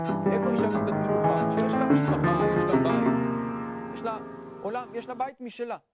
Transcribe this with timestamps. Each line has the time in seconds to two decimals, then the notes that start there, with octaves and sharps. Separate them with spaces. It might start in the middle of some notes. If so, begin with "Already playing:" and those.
Already playing: E3
0.09 G2
0.26 G3
0.43 A#3
0.58 G#2
0.75 A1
0.92 D#3
1.09 G#3
1.24 E3
1.41 A2
1.57 A3
1.73 C4
1.90 D3
2.07 D#2
2.24 F3
2.39 G#3
2.56 F3
2.73 C3
2.89 A#3
3.06 C3